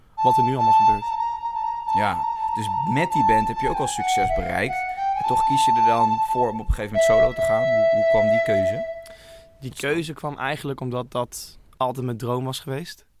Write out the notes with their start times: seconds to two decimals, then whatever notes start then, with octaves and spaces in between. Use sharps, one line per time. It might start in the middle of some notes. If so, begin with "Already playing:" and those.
0.17 A5
0.59 A5
1.01 A#5
1.10 A5
1.18 A#5
1.44 A#5
1.54 A5
1.63 A#5
1.86 A5
1.99 A#5
2.10 A5
2.23 A#5
2.36 A5
2.48 A#5
2.60 A5
2.73 A#5
2.85 A5
2.97 A#5
3.10 A5
3.55 A5
3.65 G#5
3.74 G5
3.84 G#5
3.97 F#5
4.29 E5
4.40 F5
4.68 F#5
4.96 G5
5.15 G#5
5.24 A5
6.94 E5
7.36 E5